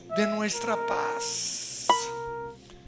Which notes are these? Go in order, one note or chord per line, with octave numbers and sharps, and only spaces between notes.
E5
A#4
A#4 B5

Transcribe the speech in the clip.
de nuestra paz.